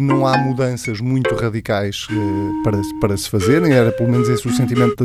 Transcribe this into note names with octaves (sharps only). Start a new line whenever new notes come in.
D#4 F4
B3 G#5 G6 A6
C#7
F#4 A4 C5
D#4
A4
C5
G#4
B3
G#4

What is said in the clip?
não há mudanças muito radicais uh, para, para se fazerem. Era pelo menos esse o sentimento